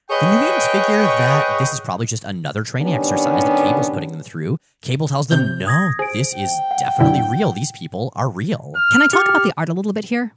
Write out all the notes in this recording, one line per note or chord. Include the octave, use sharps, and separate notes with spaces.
G#4 B4 C#5 D#5 F#5 G5
D#3 G3 B3 C#4 D4 G4
C3 G6
D#6 G#6 A#6
G#4 C5 D7
G5
F#5
F#2 D3 E4
F6
G4 F6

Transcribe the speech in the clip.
The New Mutants figure that this is probably just another training exercise that Cable's putting them through. Cable tells them, no, this is definitely real. These people are real. Can I talk about the art a little bit here?